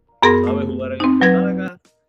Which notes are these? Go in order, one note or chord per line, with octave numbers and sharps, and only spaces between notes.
F#2 B3 G#4 A#4 C6 A#6
A3
C4 D#4
F#3 B4 G#6 A#6